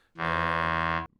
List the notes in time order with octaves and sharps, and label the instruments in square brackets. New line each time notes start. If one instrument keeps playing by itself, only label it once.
[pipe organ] E2